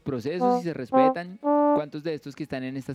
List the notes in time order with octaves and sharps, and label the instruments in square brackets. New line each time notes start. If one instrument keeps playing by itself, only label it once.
[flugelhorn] B3
C4
D4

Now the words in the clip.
procesos, si se respetan. ¿Cuántos de estos que están en esta